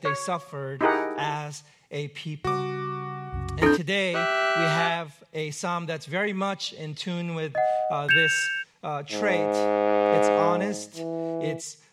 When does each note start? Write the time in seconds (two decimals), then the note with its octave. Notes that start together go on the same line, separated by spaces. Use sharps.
0.05 C#5
0.81 D#4 E4 G4 G#4 A#4 F#5
2.44 C#3 G3 F#4 D6
3.32 C2 F#2 C#3
3.62 F2 D4 E4 A4 G6
4.14 G4 E5 F#6
7.55 D#5 F#5
8.09 G6 G#6 C#7 E7 F7
9.11 G#2
10.95 E3